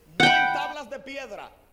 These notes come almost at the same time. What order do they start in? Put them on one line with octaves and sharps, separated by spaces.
F#5 G5 B5